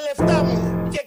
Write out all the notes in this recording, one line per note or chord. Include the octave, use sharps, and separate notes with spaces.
F1 A2 E3 F3 E4 D#5